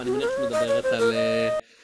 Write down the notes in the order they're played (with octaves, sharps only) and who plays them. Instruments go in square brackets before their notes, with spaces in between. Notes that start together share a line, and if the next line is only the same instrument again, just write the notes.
[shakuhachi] F#4
G#4
A#4
C5
C#5
D#5
C#5
C5
A#4
D#5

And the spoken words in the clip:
אני מניח שאת מדברת על אה,